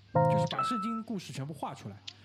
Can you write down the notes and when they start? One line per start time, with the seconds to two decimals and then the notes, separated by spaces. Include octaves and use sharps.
0.14 G#2 B2 D#3 C5 F5 A#5
0.59 E6